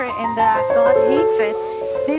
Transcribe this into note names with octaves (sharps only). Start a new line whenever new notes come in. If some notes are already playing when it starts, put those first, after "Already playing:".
Already playing: D#6
C6
A#5
A5
C5
C#5
C5
A4
F#4
A4
C#5
C5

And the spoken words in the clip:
and that God hates it, they